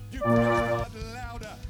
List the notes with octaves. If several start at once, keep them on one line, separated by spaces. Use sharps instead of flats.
A#2 D5